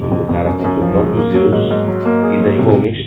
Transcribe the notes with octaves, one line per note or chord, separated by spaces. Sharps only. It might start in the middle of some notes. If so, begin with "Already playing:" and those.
Already playing: F2 C3
F2
F2
F#2
F#2
F3
G#3
A#3
F#3
G#2
G#2
F#3
A#3
G#4
F#3
C3